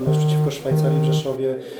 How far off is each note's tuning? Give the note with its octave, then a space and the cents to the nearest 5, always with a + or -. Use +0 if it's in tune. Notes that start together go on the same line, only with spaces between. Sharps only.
D#3 -40
D#3 -15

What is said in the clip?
mecz przeciwko Szwajcarii w Rzeszowie,